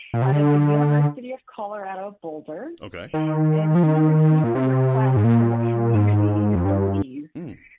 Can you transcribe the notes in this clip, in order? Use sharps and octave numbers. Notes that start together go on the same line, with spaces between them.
A#2
C3
D3
D#3
F3
D#3
A#2
C3
G#2
A#2
G#2
F2
G2